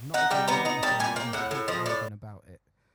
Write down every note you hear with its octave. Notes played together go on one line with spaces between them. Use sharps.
D#4 F#5
G3 G5
B3 A#5
D#4 A#5
G3 A5
A#2 G#5
A#3 G5
A2 F#5
A2
F3 D#5
A2 D5